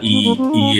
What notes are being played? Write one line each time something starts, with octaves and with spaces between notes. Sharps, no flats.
C4
A#3
C4
D#4
C#4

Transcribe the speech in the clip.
y, y